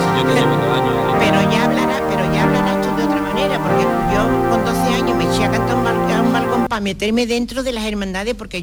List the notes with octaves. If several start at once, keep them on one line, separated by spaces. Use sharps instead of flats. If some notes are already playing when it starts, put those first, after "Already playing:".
Already playing: D3 F3 C4 G4 A#4
D#2 D#3 G3 A#3 D#4
D#3 G3 D4
A#2 F3 C4 G4